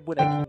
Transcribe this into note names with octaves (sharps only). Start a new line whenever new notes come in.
D3 G5